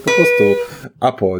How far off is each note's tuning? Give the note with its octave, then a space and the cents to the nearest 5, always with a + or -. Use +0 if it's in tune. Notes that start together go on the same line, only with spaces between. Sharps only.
B4 -25